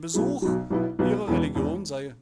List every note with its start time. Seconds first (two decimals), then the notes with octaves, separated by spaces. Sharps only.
0.14 B1 B2 F#3 E4 G#4
0.42 B1 B2 F#3
0.70 B1 B2 B3 E4
0.99 B1 B2 B3
1.27 E1 E2 E3 B3
1.55 E1 E2 E3